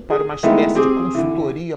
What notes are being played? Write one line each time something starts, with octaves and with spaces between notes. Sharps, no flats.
G#4
D#3 E3 G#3 A3 B3
C4 G4 G#4
D3 E3